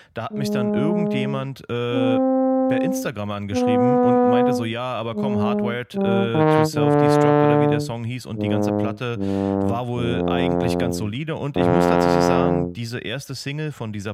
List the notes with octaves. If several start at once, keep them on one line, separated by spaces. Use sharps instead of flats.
G#3
C4
B3
G#3
G3
D#3
D3
G#2
G2
F2
F2